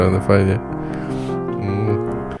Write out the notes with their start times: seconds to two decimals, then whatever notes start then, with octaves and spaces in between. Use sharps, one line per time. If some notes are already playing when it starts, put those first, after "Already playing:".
Already playing: F4
0.12 C2
0.31 C2
0.50 C2
0.70 D#3
0.90 C2
1.09 C3
1.29 F3 G4
1.48 A#2 F4
1.68 A#2 G4
1.87 A#2 F4 G#4
2.07 C2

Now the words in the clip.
strony, fajnie. Mm.